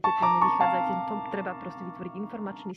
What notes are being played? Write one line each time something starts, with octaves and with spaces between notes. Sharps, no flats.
A5 C#6
A#5 D6
A5 C#6
F5 A5